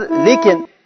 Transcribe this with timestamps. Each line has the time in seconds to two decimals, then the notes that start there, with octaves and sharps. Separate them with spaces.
0.10 E4